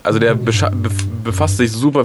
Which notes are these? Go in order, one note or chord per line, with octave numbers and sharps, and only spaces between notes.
D3
C3
B2
A2
G2
F#2
G2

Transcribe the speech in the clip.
also der befasst sich super